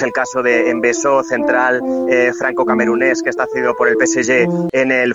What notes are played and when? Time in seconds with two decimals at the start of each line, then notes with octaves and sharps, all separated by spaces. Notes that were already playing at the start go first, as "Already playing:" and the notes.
Already playing: B4
0.52 E4 C5
0.63 D5
0.74 C5
0.84 F4
0.95 E4
1.38 D4
1.81 C4 F4
2.66 A3
3.09 E4
3.23 F4
3.37 A4
3.51 A4
3.66 B4
3.80 A4
3.95 E4
4.37 F3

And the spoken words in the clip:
el caso de Embeso, central eh, franco-camerunés, que está cedido por el PSG en el